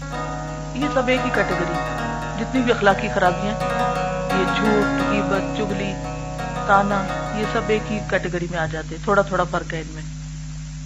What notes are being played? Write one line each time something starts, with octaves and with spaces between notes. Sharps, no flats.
C#4
A#2 B3 D#4
G#3
G#3 B3
A#2 B3 D#4 F4
C#4 F4
G#3 D#4 F#4
D#4 F#4
A#2
A#3
A#2
A#2
B2
F#3
F#3 B3
A#3
B3
F#3
F#3 A#3 C#4
A#3 C#4
B2 C#4 F4
C#4 F4
F#3 B3 D#4
F#3
B2
F#3
F#3 A#3
B3
F#3 B3
C#4 F4
B2 D#4 F#4
D#4 F#4
B2 D#4 F#4
B2